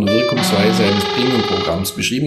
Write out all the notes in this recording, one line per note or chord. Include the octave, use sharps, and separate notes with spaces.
D5
D#3 F#3
G4 G#4